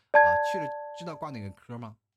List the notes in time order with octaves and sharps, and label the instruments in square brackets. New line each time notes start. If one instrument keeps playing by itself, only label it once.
[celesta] D5 A5 G#6